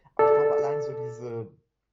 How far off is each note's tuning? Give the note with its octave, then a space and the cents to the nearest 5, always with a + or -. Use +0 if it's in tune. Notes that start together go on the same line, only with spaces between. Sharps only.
A4 +0 D5 +0